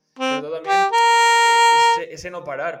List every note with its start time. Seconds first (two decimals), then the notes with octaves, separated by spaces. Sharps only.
0.19 C4
0.67 G4
0.92 A#4